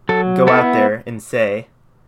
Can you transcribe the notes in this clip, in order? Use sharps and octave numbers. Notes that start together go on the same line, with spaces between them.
F#3 A4
B3 E4 A4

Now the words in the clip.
go out there and say,